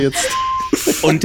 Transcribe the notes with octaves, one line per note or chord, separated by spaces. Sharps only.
F5
C5
C6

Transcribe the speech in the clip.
jetzt. Und